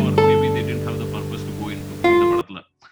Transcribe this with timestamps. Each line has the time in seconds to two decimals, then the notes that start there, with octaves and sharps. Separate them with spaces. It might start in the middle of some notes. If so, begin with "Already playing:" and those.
Already playing: G2 D3 A3
0.18 A4
2.04 F4